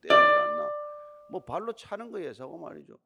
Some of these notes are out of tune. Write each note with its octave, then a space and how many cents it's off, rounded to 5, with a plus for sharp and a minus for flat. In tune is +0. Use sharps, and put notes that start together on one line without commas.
D5 +15